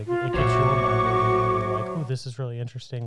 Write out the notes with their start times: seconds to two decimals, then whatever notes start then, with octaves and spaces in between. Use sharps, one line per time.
0.07 F4
0.34 A1 A#2 F#3 F#4 C5 E5 C#6 D6